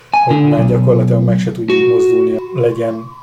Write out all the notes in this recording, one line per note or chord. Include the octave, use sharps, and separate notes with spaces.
G#5
D3
B1
F#4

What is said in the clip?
hogy már gyakorlatilag meg se tudjunk mozdulni, legyen